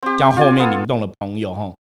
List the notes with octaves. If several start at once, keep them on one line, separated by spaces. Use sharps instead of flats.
C4 G4
F4 G#5
B3 A4